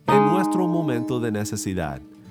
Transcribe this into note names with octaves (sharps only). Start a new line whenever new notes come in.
G#3 D#4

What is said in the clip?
en nuestro momento de necesidad.